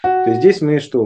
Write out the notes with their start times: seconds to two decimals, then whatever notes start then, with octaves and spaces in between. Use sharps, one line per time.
0.04 F#4